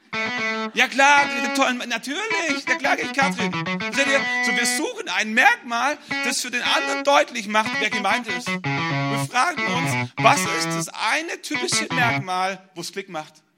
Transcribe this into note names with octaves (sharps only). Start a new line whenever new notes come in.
A3
B3
A3
E4
C#4
E4
C#4
E4
C#4
B3
F#3
F#3
E3
F#3
A3
B3
A3
B3
C#4
C#4
B3
C#4
B3
B3
B3
F#3
C#3
E3
C#3
A3
F#3
E3
C#3
B2
C#3
F#3
E3
B3
A3
E3
B2
C#3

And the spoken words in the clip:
Ja klar, mit dem tollen Mann, natürlich, da klage ich Katrin. Versteht ihr? So, wir suchen ein Merkmal, das für den anderen deutlich macht, wer gemeint ist. Und wir fragen uns, was ist das eine typische Merkmal, wo es Klick macht?